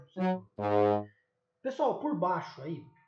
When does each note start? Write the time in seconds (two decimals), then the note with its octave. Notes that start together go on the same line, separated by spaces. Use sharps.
0.18 F#3
0.59 G#2